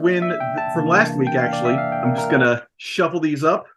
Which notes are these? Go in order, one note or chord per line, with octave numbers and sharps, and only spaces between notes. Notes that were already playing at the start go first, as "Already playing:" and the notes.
Already playing: E3 A#3 D4 D5 E5
E5
G5
A5
C3 E3 A#3 D4
G5
F5
D5
E5
F5
G5
A#4
A#4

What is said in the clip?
win th- from last week. Actually, I'm just going to shuffle these up.